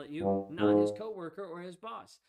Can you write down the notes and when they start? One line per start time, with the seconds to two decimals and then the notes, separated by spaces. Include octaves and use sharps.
0.21 G2
0.60 G#2